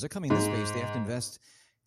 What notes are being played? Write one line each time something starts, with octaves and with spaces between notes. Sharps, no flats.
G#2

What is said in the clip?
They're coming in this space. They have to invest